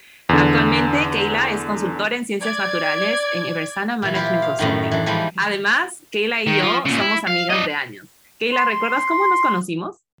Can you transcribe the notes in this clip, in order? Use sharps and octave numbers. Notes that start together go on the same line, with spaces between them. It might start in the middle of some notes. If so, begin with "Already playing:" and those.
E2 D3
D5 G#6
A#2 E3
E4 F4 G4 C5
F5
F#2 A2 D#3
E3 D4
E3 F3 G3 G#3 D#4
D#3
F3
A#2 C#3
E4
F5
D4 D#5
C6